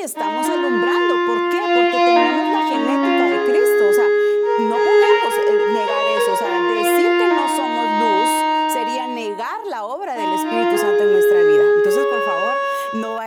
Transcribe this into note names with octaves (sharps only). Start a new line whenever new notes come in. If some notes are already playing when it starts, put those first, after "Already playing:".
D#4
F4
F4
F4
D#4
D#4
C#4
F4
G#4
A#4
G#4
A#4
G#4
A#4
C#5
A#4
F4
F4
D#4
D#4
F4
G#4
C#5